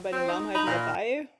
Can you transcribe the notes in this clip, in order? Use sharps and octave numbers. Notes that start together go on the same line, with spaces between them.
C4
D#4
D#4 B5
A#2 F6 A#6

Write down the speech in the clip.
bei den Lahmheiten dabei